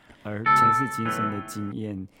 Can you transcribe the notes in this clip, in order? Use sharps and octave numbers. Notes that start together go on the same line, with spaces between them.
C#2 B2 A4
B1 A2 E3